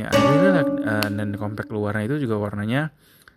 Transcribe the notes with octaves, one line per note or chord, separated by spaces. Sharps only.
C#4 D4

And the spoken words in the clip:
I really like uh, dan compact luarnya itu juga warnanya